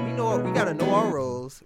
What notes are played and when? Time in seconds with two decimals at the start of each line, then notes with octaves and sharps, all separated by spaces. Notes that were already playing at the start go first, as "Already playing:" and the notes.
Already playing: B2 A#3 C#4 E4
0.30 G#3 B3
0.45 F#3
0.55 E3 G#3
0.80 D#3 E3 F#3 G#3 B3 D#4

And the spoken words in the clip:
We know we gotta know our roles.